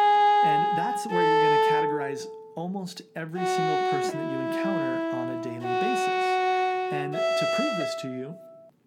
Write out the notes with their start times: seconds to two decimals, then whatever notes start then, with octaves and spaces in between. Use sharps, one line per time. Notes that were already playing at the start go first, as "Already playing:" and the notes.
Already playing: G#4
1.11 A4
3.37 F#4
4.13 E4
5.63 F#4
7.14 E5